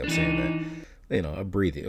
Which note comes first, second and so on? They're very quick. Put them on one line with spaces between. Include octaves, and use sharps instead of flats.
D4 E3 D#4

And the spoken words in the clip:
I'm saying that, you know, a breathing.